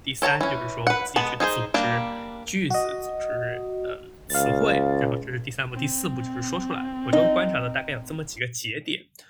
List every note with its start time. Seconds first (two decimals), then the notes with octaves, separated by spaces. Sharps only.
0.22 A4 C#5 A5 A#5
0.41 E3 C#4
0.87 B4 F#5
1.16 G#3 B3 A5
1.40 D#4 G#4 A4 C5
1.74 G3 A#3 D4
2.70 F#4 D#5
4.30 C#2 F5 A6
5.72 C4
7.13 D#4